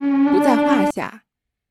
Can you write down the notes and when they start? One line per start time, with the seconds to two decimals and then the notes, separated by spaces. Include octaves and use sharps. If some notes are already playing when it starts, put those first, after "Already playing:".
Already playing: C#4
0.26 D4